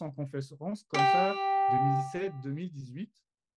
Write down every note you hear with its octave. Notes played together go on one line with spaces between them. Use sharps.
G4 G5